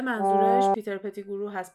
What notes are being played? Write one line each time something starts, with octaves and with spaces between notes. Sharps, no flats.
G3